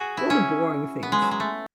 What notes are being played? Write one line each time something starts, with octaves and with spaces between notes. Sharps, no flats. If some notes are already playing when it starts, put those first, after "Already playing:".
Already playing: F#4 G#4
E4
C#4
B3
G#3
F#3
G#3
A3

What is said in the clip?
all the boring things.